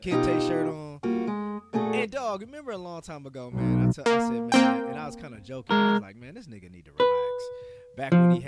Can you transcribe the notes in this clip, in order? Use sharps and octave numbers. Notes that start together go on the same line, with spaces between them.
B2 D#4 F4 G4
G3 A#3 F4 F#4
G#3
A#2 A3 F#4 G#4 A4
B1
A#3
A#3 C4 G5
G#3 A#4
B4
F3